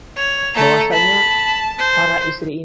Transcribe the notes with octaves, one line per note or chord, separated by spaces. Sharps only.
C#5 F7
A3 A4 A#5
A5 B5
C5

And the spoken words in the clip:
Bahwasanya para istri